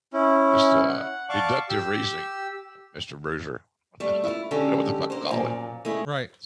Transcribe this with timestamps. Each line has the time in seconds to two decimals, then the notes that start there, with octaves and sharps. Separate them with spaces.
0.13 C#4 E4
0.88 F#5
1.29 D5 F5 A5 C#6 D6
1.69 G4 E6
4.00 G3 A3
4.24 E4 F4
4.51 D3 G#3 C#4 D#4 G4 A4
5.10 A#3 C5
5.29 F#2 A#2 F3
5.85 G#3 A3 E4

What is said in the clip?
just uh, deductive reasoning, Mr. Bruiser. I don't know what the fuck to call him. Right.